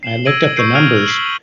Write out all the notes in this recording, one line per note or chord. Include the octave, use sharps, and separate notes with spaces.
C7 E7 F#7 G7
E6 G#6 A#6 D7 D#7 F#7
C#6 E6 G6 C7 D7 D#7
F6 G#6 D7 D#7 F7
E6 B6 C7 D7 F#7
D#7 F7